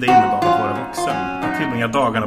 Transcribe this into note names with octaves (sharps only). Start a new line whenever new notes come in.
G#2 F#4
F#3 C#4 F4
G#2
F4
F#3 C#4
F#2 D#4